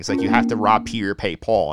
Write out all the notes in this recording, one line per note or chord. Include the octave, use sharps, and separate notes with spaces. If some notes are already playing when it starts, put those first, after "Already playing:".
A#3 C#4 D4 F4 A#4